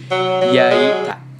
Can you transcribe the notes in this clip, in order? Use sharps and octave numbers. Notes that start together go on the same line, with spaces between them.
F#3
F#3
G#3
F#3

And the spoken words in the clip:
E aí, tá.